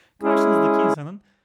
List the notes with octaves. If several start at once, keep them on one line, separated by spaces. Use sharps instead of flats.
G#3 C#4 E4 G#4